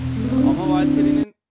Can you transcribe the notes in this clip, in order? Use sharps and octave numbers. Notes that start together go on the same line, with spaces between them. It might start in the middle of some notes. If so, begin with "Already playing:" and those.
Already playing: E2 B2 C4
A3
B3
C4
D4
D2 D3 E4
D4
C4
D4